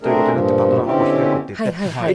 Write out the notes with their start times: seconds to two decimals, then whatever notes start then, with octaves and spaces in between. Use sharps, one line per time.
0.03 A3 C4 D4 G#4 A#4
0.30 G2 A#2 F3
0.85 B2 D3 C4 C#4 E4 G4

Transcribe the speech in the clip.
ということになって、パンドラの箱を開くって言って、はいはいはい。